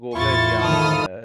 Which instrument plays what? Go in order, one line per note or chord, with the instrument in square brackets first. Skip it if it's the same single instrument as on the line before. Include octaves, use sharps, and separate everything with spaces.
[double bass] E2 A2 [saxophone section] E4 F4 [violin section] C#6 A6
[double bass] D#3 [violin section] A4 D#6 F6